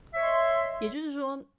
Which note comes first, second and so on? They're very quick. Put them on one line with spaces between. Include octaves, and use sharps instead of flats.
E5 C#5 D#5 C6